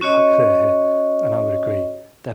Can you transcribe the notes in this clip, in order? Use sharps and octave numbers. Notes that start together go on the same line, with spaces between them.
C#4 F#4 C#5 D#5